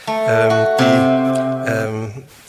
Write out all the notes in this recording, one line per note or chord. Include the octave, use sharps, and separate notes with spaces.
A3
F#4
C3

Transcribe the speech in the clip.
Ähm, die, ähm,